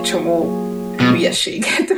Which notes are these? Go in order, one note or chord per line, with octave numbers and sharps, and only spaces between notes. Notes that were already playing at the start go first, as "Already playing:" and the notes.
Already playing: F#3 A#3 F4 G#4 C#5
F#3 A#3 F4 G#4 C#5
B2 F#3 B3 F4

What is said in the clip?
csomó hülyeséget